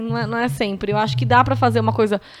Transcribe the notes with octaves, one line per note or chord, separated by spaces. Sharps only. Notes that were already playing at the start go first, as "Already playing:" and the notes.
C#3
C#3
C#3
B2
G#2
A2